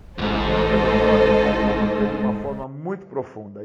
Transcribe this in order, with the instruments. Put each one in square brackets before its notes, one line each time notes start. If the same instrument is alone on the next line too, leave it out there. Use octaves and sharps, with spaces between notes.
[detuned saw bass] A1 [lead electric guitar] D2 G#2 [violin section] A4 C5 D#5